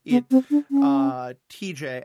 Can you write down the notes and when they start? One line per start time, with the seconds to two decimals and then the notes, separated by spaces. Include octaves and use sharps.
0.10 B3
0.31 C4
0.51 D4
0.71 C#4